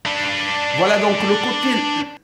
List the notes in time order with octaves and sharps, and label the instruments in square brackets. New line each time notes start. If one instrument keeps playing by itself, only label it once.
[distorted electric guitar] D4 B4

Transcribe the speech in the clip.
Voilà donc le côté